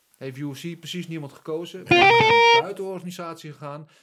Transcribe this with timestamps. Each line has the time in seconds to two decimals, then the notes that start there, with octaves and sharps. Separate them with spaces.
1.91 F4
2.01 G4
2.11 A#4
2.21 A4
2.30 A#4